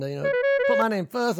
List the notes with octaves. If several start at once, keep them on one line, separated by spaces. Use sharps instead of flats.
C#5
B4
C#5
B4
C#5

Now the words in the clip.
there, You know, put my name first.